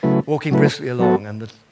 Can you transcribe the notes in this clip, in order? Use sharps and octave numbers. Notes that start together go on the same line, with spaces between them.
C#3 F#3 A3 E4 B4
C#3 F#3 A3 E4 B4
F#3 B3 F#4 A4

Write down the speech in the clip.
walking briskly along, and the